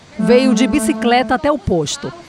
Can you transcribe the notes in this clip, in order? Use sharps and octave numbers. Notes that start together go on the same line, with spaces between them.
A3
A3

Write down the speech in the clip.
Veio de bicicleta até o posto.